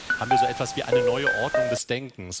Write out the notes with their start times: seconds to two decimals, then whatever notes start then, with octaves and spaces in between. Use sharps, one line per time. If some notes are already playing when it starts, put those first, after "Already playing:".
0.10 F#6
0.31 G5
0.92 B4
1.27 G6
1.54 D#5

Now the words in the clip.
haben wir so etwas wie eine neue Ordnung des Denkens.